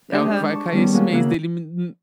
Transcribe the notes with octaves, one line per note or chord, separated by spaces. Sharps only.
D4 G4 C5 D#5
G#3 D4
A5 C#6
D#3 G3 B3 C#4
G#3 A#3 C#4 F4 F#4
C#3 A#3 E5 F#6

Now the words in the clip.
É o que vai cair esse mês dele.